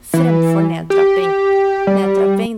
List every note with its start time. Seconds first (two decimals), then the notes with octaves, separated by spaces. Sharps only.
0.14 E3
0.90 G4
1.87 G3